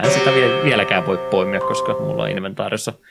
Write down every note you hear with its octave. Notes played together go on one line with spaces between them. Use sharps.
C3 F#3
C6